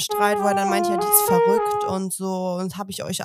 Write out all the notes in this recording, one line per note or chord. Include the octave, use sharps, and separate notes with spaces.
G#4
G4
F4
G#4
A#4
G#4